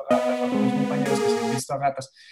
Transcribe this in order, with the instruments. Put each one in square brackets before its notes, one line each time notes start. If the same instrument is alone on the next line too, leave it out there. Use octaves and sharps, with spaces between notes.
[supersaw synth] B3 [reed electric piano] D#5
[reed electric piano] G#3 C4
[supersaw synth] A#3 G#4